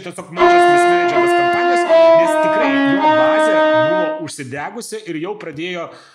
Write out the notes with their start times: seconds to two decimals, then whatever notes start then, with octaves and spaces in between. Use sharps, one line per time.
0.38 F4
1.13 F4
1.87 E4
2.25 D#4
2.61 C#4
3.00 D#4